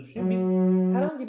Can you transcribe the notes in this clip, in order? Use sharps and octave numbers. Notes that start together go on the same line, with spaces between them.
F#3